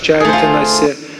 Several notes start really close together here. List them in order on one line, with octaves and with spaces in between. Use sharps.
G#4 A3 C5 F4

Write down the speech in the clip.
čia artinasi,